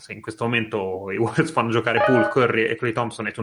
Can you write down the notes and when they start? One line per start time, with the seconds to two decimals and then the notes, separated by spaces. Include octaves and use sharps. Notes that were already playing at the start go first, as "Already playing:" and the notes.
1.97 G#5
2.00 D5
2.04 D#5
2.07 F#6